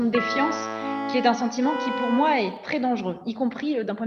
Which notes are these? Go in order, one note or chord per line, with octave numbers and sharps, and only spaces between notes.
A2 C#5 E5
C#4
C4 B4